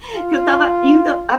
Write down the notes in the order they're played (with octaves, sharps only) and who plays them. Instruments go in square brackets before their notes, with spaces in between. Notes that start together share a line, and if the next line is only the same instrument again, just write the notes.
[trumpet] F4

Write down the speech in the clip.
estava indo a